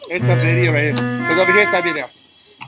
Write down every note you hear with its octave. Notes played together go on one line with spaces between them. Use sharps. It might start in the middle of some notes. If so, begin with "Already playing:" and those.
B2
B3
F4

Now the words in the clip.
It's a video right here. Because over here está video.